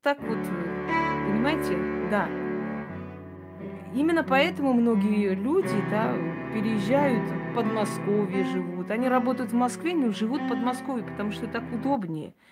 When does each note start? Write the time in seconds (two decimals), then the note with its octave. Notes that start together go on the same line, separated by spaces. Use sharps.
0.20 D2 D3 F#3
0.88 E4
2.22 B3
2.90 F#2 E3 B3
3.58 G3
4.26 F#3
4.93 G3
5.61 D2 C3 E3 F#3
6.96 G3
7.64 A3
8.31 A2 F#3 C4
8.99 B3
10.35 C4
11.02 E2 C3 E3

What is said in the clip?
так вот, понимаете, да. Именно поэтому многие люди да, переезжают в Подмосковье, живут. Они работают в Москве, но живут в Подмосковье, потому что так удобнее.